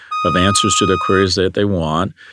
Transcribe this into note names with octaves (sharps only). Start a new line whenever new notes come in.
D#6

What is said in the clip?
of answers to their queries that they want,